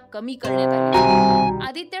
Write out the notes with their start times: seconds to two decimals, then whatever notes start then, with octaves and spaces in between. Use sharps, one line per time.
0.45 C3 C5
0.94 C2 B2 D#3 G3 F#4 G#5 A#5